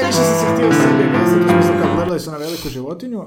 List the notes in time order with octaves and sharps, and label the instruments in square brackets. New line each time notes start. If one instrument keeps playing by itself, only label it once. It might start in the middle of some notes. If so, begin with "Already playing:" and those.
Already playing: [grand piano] G2
[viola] E3
[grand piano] A2
E3
D3
C3
[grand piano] A2 [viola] F3
[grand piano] G2
G2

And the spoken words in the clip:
Ne, više sam se htio sebi objasniti u smislu kao gledali su na veliku životinju,